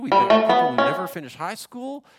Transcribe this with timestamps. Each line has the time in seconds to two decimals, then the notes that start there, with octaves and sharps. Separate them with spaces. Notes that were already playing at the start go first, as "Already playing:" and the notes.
0.12 G3
0.30 A3
0.49 B3
0.78 C#4